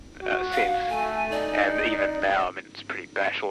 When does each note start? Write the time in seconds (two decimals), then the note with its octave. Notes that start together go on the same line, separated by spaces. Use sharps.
0.22 F#4
0.52 F5
0.89 A3 G#5
1.31 D#4 D5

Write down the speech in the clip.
uh, since, and even now, I mean, it's pretty bashful.